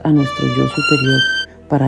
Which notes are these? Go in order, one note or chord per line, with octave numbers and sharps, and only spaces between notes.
D5
F6
G6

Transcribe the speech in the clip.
a nuestro yo superior para